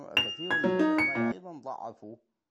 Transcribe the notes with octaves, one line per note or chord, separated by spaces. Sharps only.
F7
G#6
F#3
D#4
C#7
A#2